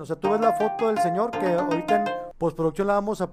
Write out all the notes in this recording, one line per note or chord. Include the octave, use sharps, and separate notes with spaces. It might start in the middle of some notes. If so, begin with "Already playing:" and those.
D#3 A#3 D#4
F4
G4
G#4
F4
D3 F3 A#3 F4
D#4
D4
D#4
F4
C5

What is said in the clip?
O sea, tú ves la foto del señor que ahorita en postproducción la vamos a